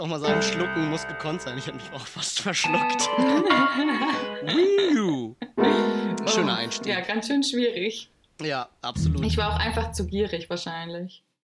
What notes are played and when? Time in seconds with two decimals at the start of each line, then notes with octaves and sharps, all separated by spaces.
0.24 C2 A4
2.64 B3 G#5 A5
3.00 A4 D5 B5 C6
3.50 D#5 F5 B5 C#6 F6
3.73 F#4
4.13 G#3 B4
5.57 G#3 A3 B3 F#4 A4 A#4
8.95 D#1 E2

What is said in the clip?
auch mal sagen, schlucken muss gekonnt sein. Ich habe mich auch fast verschluckt. Woo. Schöner Oh, Einstieg. Ja, ganz schön schwierig. Ja, absolut. Ich war auch einfach zu gierig wahrscheinlich.